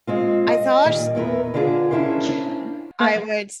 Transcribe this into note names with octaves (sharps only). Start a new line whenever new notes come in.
G#3 C4 F4
D#5
A#2 D#3 G3
E2 B3 E4 G4 A#4 B4
D3 D4 F4 F#4 G#4
C#4 D4 E4 G4 A#4 C5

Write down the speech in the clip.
I thought I would.